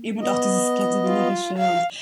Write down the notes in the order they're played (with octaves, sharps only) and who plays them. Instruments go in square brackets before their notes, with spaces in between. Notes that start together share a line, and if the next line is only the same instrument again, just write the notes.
[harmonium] B3 D#5
[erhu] F4
F5